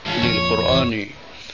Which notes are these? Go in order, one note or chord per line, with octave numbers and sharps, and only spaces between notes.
F3 C#4
F2 A#2 F3 C#5
A1 F2 E3